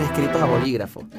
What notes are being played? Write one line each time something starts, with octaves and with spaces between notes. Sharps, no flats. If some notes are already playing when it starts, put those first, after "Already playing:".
Already playing: E2 C3 E3 E4
C4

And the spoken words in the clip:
escritos a bolígrafo